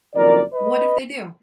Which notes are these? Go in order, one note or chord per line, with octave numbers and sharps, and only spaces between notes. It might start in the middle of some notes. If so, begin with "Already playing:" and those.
F#1 F2 D#3 A#4 D5
B4 D#5